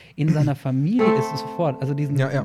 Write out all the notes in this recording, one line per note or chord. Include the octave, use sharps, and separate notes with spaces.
A3 C4 A4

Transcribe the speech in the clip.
in seiner Familie ist sofort. Also diesen, Ja, ja.